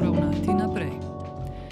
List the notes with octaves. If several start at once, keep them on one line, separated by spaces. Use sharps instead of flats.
F#1 F#2 E3 D4
D4
F#4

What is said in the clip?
ravnati naprej.